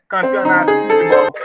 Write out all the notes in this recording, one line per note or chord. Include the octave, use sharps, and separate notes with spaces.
C4
D#4
G#4
A4
C5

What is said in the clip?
Campeonato de futebol.